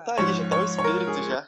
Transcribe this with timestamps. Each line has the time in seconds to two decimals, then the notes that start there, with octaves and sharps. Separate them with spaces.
0.18 G#2 F3 C#5
0.52 C#5
0.79 C#5
0.84 A#4
1.07 G#4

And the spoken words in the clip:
tá aí, já tá o espírito já.